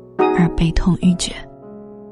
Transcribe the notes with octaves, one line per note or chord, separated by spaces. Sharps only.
D#4 F#4 G#4 A#5 D#6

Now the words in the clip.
而悲痛欲绝。